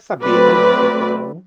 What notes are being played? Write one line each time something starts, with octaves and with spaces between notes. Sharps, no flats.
F#3 A3 C4 B4 D5